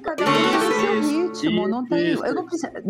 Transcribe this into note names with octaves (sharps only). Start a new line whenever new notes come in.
D5
D3 A3 C#4 C#5
A4
F#4
G4
A4
B4
C#5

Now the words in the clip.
Cada um isso, tem o seu isso, ritmo. Isso, não tem, eu, não preciso,